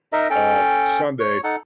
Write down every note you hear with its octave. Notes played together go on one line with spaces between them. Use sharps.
D#4 A#4 D#5 E5
C#4 A4 G5
C#5
D#4 A4 F#5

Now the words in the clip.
uh, Sunday